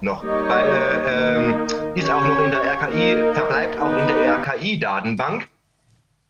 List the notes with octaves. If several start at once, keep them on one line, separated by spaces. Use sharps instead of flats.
G3 A#3 D#4 G4 C#5
D#3 A#3 D#4
C#4 G4 C#5
A#3 D#4 A#4
B3 D#4 G4 B4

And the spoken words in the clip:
noch, weil äh, ähm, ist auch noch in der RKI, verbleibt auch in der RKI-Datenbank.